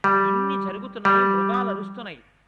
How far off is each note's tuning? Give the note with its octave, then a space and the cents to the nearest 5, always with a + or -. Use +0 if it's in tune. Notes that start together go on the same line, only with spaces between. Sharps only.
G3 -5
G3 -5